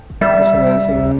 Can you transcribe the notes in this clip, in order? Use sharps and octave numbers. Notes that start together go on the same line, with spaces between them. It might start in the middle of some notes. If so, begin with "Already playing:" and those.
G3 E5